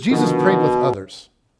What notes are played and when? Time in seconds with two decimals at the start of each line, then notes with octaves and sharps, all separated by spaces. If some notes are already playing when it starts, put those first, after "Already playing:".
0.11 B2 D3 D#3 F3